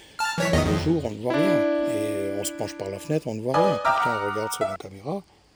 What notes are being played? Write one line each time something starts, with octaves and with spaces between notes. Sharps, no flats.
A5 F6
E3 C#5 B6
E2 D#3 D#5
F2
D4 E4
B4 D5 D#5 G#5 D#6
E5 G5 A#5 D6 E6 F6
F#5 A#5
E5